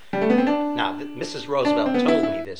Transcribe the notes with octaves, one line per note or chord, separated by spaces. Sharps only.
G3
A3
B3
C4
D4
D4
C4
B3
E4
E4